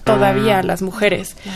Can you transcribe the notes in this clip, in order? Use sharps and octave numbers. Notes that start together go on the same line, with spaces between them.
C3